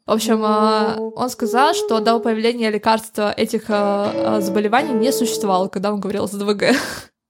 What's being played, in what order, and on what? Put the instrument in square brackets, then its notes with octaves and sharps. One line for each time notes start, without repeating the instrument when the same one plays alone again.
[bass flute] A3
G#4
[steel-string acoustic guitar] A2 C#3 G3 D#4 E4
A2 C#3 E3 F#3 D4 E4
E3 A3 D#4 A4 G5